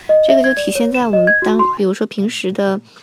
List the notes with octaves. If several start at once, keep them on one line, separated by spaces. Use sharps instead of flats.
D#5
E5
G#6
D5
C#5
E7
D#5
G#6
F#4
C6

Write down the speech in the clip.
这个就体现在我们当，比如说平时的，